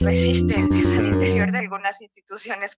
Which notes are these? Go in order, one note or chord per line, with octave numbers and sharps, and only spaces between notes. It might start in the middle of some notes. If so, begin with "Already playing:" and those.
F2 B4
F4
D4
F#2 D4
F#2 F4
F#2
G#2 D4
F#2 A#4
F#3